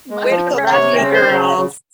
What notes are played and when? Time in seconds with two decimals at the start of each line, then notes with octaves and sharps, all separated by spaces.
0.10 G#3
0.31 F3
0.52 C#3
0.73 C3 C#5
0.93 D#3
1.01 C#3
1.15 D#3 C5
1.30 C#3
1.57 C#3